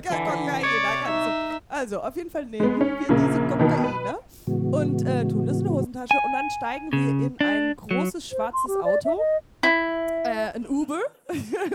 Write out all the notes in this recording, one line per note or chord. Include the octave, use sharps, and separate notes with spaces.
D3 E3
C#5 D5
D#4 E5
G#3 B3
C#4
A#1 C#3 A#3
B2 D#3 A#3
B4
A2 C#3 E3 G#3 B3 F#4
G#5
C#3
D4
F#3
C5
C6
G4
D5
E5
D#5
E4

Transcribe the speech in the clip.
Kokain. Kokainer kannst du. Also, auf jeden Fall nehmen wir diese Kokainer und äh, tun das in eine Hosentasche und dann steigen wir in ein großes schwarzes Auto, äh, ein Uber,